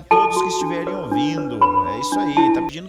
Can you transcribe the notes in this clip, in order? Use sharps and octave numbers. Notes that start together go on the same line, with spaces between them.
A4 A5
F#4
D4
B4
D4
B4
B4 B5
D4
D4
E4 A5